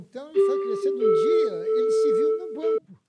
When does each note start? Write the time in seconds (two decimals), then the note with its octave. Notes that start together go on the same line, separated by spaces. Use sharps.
0.35 G4
1.00 A4
1.65 A4
2.62 A4